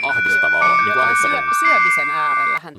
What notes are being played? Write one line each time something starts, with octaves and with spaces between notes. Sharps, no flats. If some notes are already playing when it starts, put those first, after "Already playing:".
Already playing: D7
F#6
F#6
F#6
D6 C#7
G6
D6
D6
G6
D6
D6 C7